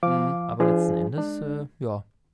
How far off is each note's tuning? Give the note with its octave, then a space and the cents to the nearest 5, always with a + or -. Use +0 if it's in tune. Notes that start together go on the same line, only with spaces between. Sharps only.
F3 -25 F5 +0 D6 +0
F3 -35 D4 +0 G#4 +0
G#3 +0 D4 +25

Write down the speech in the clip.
Mhm. Aber letzten Endes, äh, ja,